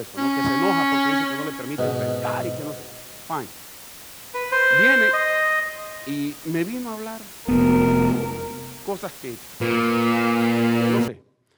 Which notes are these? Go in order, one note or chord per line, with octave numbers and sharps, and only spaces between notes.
C#4
G#2 B2
B4
C5
D#5
F1 B3 A#4
A#2 F4 B4